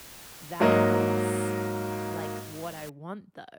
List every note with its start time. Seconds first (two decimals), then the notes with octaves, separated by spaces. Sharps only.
0.60 G#2 F#3 A#3 D#5